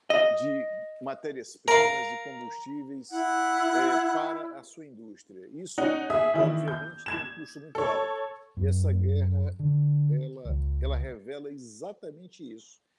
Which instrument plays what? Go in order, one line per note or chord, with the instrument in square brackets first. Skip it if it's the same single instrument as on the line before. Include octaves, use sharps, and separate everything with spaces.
[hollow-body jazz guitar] D#5
[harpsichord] A#4 F5 [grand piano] A#5
[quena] E4 [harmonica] F#5
[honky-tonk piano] C#4 D#4 F#5
G#4 E5 D#6
D#3 E3 E4
G6
G#6 E7
A4 C#5
[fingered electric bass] F#2
D3
C#2